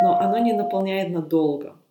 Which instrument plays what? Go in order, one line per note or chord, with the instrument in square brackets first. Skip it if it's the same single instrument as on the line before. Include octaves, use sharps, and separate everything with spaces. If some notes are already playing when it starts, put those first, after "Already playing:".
Already playing: [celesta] F5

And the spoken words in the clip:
Но оно не наполняет надолго.